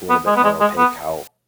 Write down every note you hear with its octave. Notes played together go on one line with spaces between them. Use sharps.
B3
G#3
B3
G#3
G#3
B3